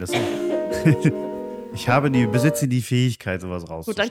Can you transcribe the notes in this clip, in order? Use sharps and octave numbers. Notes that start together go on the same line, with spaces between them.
D3 D4 F4
G#3
F4
B3 D#4
G#3 F#4 A#4
D3 F#4 A#4
G#3
B3
A#3
F#1
A#3
F#2 G#4 B4
A#3 A#4 D5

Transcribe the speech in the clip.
Das ist, ich habe die, besitze die Fähigkeit, sowas gut, rauszuschneiden.